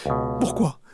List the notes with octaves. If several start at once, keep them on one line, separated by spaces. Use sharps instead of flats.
C#2 B2